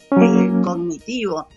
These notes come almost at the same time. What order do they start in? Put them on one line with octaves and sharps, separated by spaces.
C#4 F#3 A#3